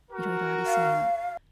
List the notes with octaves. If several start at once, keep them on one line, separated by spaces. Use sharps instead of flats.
F#4 A#4
F5